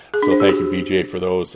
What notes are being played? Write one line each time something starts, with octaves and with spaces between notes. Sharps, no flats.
G#4
D4
C5
G4
F#4